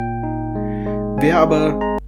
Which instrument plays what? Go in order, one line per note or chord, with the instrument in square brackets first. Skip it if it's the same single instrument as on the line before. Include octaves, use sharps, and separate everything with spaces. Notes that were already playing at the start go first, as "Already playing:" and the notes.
Already playing: [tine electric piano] A#2 G5
D#4
G#3
G#3
C4 G#5
G#3
G#3 A#5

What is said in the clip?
Wäre aber